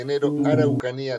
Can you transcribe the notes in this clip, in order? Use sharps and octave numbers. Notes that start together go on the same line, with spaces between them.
D3
C#3
B2